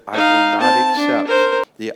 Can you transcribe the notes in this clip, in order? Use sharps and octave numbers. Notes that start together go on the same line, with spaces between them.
D#4 F5
C4 A5
D4
A#4 C5